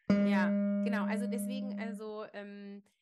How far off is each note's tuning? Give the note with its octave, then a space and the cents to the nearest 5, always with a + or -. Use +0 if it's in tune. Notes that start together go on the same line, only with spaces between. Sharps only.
G#3 -45